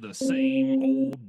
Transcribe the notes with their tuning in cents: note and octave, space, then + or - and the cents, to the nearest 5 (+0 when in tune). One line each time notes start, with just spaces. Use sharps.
C4 +30